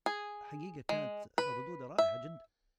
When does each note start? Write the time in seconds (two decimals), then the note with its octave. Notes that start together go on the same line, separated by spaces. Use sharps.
0.06 G#4
0.89 G#3
1.38 B4
1.98 E5